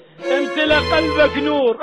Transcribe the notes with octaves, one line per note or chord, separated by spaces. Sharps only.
F4 C#5
E2 A4 B4 C6
A4